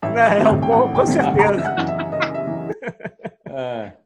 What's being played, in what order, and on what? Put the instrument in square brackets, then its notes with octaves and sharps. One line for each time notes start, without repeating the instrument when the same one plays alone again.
[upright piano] A1 E5
G2 D#3 A3 C4
G5
A1 F#5
G5
G2 D#3 A3 C4
F#5
F#1 D#5
E5
F#5
F#2 E3
E5
F#1 D#5
E5
E3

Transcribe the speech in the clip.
É, com, com certeza. É.